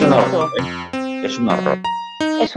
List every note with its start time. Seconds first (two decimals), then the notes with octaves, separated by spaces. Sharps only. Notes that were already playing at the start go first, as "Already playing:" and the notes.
0.02 C4
0.20 C3
0.41 D6
0.58 F2
0.93 C4
1.50 F#3
1.84 A#5
2.20 D#4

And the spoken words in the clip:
un horror. ¿eh? Es un horror. Es